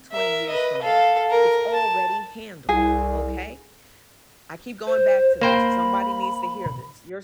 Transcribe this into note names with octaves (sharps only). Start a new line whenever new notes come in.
A#4 E5
B4 D#5
A4 F5
A#4
A5
C2 G#4
C5
A#3 C5 G5 B5